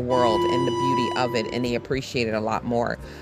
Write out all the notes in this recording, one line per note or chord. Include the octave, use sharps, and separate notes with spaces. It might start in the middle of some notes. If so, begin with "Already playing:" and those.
F2 E3 B5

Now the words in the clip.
world and the beauty of it, and they appreciate it a lot more.